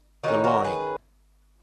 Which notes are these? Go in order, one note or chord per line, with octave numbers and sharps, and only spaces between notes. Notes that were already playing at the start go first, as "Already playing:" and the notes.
D#3 F#3 C#4 D#4 F#4
F#4 A#4
G#4 B4